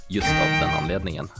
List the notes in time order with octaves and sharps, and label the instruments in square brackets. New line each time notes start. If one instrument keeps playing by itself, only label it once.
[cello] D#3 G5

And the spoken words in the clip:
Just av den anledningen.